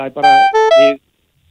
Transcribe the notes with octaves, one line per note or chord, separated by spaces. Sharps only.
G5
A4
E5